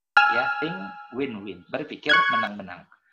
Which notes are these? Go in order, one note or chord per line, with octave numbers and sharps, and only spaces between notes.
G#5 E6 F6
C#6 F#6 G#6